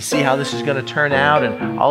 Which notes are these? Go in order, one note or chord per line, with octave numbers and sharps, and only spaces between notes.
B3 C#4 C5 E5 E7
A#2
F#2 B3
B3 A4 C#5 D7
C#2 A2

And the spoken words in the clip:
see how this is going to turn out. And all